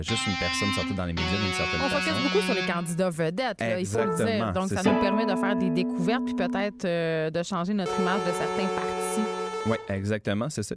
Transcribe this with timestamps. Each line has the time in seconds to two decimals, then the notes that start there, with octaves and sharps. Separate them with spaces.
0.09 C4
1.18 F#3 F#4
3.98 A4
4.86 B3 A4 D5 E5 G#5 B5
7.86 F#3 A4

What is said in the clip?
juste une personne sortir dans les médias d'une certaine On façon... focus beaucoup sur les candidats vedettes, là, il faut le dire. Donc, ça. nous permet de faire des découvertes puis peut-être euh, de changer notre image de certains partis. Oui, exactement, c'est ça.